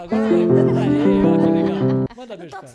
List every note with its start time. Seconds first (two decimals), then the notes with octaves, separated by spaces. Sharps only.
0.12 A3
0.30 F3
0.49 C3
0.68 C3
0.87 D4
1.05 G3
1.24 E3
1.43 E3
1.62 G3
1.80 C3